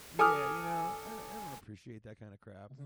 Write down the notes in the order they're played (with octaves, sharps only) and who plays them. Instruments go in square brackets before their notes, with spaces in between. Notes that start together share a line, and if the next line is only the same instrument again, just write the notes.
[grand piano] A4 G#5 D6 D#6 F6